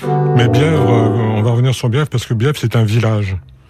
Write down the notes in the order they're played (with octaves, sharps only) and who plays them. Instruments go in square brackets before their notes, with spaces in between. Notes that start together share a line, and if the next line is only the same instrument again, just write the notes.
[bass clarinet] D3 [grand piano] G3 B3 F#4
[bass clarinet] F#2
G2
F#2
[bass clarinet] G2 [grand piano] G3 B3 F#4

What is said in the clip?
Mais Bièvre, on va revenir sur Bièvre parce que Bièvre, c'est un village.